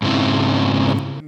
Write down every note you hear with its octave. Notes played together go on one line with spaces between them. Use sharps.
G#2 C#3 C4 E4